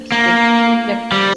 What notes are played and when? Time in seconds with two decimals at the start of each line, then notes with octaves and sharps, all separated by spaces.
0.12 A#3
1.12 G3